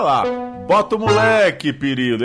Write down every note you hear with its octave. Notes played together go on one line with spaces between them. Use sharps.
B3
A2 G#4 A#5 D#6 F6 C7